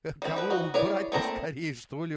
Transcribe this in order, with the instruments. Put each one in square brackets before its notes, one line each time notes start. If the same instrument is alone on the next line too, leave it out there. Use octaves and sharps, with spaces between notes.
[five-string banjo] G3 C4
F3 B4
D#4 F#4
E4 G#4 C#5 D5
A3 A#3 C4 A#5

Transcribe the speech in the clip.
Кого убрать поскорее, что ли?